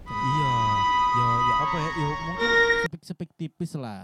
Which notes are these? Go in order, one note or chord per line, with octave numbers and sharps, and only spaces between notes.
B5 D#6
C#5 A#5
A#4 A#6